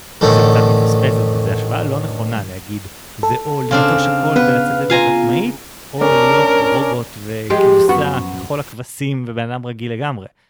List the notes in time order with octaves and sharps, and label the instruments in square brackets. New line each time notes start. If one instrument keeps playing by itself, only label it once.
[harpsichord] A1 D3 D#3 A4
[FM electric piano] A4
[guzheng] C#3 C4 D4 [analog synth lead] F5
[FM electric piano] B3 [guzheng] B4
[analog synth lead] F4 [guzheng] F5 G#5 A#5
[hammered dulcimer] C#4 D4 [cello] A#4
[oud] F3 G#3 G4
F#2 B3 F#4